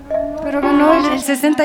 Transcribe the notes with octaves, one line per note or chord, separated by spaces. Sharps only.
D#5 E5
C#4 F4 G4 G5
F5 C6 C#6
D4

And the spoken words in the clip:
Pero ganó el, 60